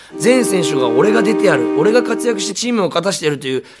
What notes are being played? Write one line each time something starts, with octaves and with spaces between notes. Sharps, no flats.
D#4 G4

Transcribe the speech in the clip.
全選手が俺が出てやる俺が活躍してチームを勝たしてやるという